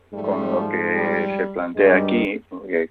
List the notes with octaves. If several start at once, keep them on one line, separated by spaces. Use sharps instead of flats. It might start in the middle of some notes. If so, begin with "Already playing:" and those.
G#2 F3 G3 A3
G3
G2 D#3 G3 G#3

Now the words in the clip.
con lo que se plantea aquí,